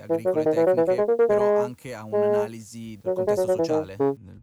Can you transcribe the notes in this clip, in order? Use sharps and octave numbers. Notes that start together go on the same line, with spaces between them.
E3
F#3
D#3
D#3
E3
F#3
E3
F#3
G#3
A#3
A#3
G#3
G#3
G#3
F#3
F#3
G#3
F#3
F#3
E3
D#3
C#3